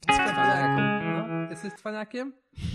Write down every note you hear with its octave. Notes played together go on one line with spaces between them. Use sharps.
C#4 G#4
F#4
C#4 G#4
C#3
G#3
E3